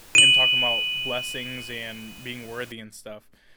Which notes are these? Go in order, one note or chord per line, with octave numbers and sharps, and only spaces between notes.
D#7 F#7